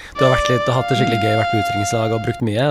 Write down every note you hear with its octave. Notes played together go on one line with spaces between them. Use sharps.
D5
F5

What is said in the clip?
Du har, litt, du har hatt det skikkelig gøy, vært på utdrikningslag og brukt mye,